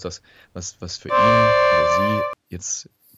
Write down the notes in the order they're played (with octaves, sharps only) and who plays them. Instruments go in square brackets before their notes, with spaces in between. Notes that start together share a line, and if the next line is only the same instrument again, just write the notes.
[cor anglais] C5 [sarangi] D5